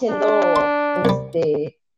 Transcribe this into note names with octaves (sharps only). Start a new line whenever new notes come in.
D4
C6
C2 G3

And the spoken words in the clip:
siendo, este,